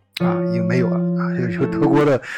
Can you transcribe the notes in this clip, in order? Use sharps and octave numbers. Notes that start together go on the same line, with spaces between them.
F3 C#5 D#7
F4
A3 E4